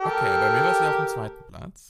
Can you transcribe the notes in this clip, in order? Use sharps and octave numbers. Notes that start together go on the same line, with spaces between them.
G4 A4 A#4